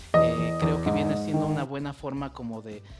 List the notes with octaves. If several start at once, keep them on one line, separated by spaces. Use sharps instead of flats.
E2 D#5
E2
E2
G#2
G#2
D#3